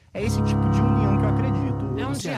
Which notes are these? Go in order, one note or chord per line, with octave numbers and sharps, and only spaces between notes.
C#2 G#2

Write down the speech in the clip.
É esse tipo de união que eu acredito. É um Luciano.